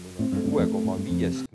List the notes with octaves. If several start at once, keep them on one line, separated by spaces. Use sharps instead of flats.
A2 C4
G2
A3
G2
F2 A3
A3
A2
A3
G2
F2 C4
C3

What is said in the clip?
miljonit, kuue koma viiest